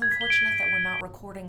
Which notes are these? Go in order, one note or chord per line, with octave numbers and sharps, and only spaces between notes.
G#6
B6
G7
D7